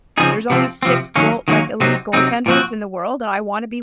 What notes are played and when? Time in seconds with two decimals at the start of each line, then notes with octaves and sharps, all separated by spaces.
0.18 C#3 F3 C4 D#4 G#4
0.50 C3 F3 C4
0.83 C3 F3 C4
1.16 D#3 F#3 A#3 C#4
1.48 D#3 F#3 A#3 C#4
1.80 C3 F#3 C4 D#4
2.13 C3 F#3 C4 D#4
2.46 A#2 F3 C4 F#4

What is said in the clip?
there's only six goal like elite goaltenders in the world, and I want to be